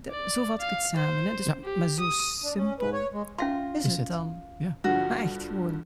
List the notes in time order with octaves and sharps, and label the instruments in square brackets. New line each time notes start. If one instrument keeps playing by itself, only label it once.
[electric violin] D5
F5
C5
G4
D#6
[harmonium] D4
C#4
B4
C#5
G#3
[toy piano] C#4 E5 C6 [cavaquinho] F4
[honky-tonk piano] G2 D3 F3 [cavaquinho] F#4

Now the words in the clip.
Dat, zo vat ik het samen. Hè? Dus, Maar zo simpel is, het, dan. Ja. Maar echt gewoon.